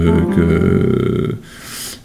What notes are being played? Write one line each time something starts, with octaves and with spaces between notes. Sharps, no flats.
A3
G3
F3
G3
G3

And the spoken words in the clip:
que